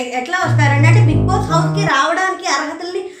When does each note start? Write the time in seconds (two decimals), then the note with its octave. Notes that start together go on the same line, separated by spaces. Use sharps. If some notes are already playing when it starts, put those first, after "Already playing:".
0.44 A#2
0.75 A#2
1.12 G#1
1.51 D#3